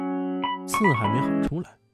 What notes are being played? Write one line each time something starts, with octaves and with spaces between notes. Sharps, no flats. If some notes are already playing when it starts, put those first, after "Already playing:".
Already playing: F#3 C#4
B5
C#6
B5
C#6
E3 G#3 C#4 B5